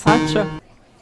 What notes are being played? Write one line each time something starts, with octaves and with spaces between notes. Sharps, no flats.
D#3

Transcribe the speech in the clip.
faccia?